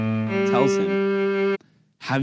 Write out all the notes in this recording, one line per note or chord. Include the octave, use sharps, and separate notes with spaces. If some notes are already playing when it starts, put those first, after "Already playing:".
Already playing: A2
G3
G3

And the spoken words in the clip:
tells him, have